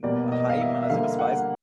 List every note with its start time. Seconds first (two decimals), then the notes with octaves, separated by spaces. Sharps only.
0.03 B2 G3 A#3 D5
0.32 D#5
0.49 F5
0.61 E5
0.83 E5
0.90 D3 G3 A#3 F5
1.19 F#5